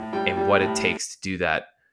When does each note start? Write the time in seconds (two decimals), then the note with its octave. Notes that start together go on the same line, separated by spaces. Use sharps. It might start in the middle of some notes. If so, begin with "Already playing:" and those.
Already playing: A2
0.13 G3 G5
0.37 G3
0.60 A2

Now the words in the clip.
and what it takes to do that